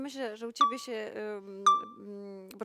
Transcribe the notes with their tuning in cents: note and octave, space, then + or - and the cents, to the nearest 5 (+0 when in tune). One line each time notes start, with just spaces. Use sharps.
D6 -40
D6 +0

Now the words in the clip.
myślę, że u ciebie się, bo